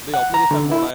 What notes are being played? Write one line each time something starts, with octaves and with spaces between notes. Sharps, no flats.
F#5
A#5
D3
E4